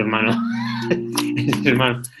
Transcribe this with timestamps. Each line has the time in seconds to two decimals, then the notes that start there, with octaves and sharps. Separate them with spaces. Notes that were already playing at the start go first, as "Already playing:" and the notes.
Already playing: G#3
0.20 A#3
0.51 B2
0.82 F4
1.13 D4
1.44 G#3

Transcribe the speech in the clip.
hermano. es de su hermano.